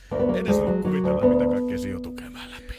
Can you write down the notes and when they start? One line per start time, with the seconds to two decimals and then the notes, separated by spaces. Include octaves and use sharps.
0.11 D2 A#3
0.19 B3
0.29 F#3 A#3
0.48 D2 G#3
0.67 F#3
0.85 F#3 A#3
1.04 D2
1.21 D2 B3